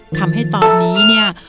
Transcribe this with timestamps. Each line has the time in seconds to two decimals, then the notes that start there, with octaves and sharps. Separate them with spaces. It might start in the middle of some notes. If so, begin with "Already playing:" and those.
0.12 D#3 F3 A6
0.62 A4 E5 A#5 E6
0.94 F6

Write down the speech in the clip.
ทำให้ตอนนี้เนี่ย